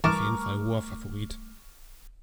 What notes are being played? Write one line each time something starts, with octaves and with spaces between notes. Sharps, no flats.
E3 G3 A3 A#4 A5 C#6 D6 F6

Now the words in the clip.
auf jeden Fall hoher Favorit.